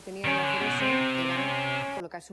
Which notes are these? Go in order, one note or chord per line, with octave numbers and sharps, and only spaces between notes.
D#3 C#4
D3
B2
C3 C4
C#4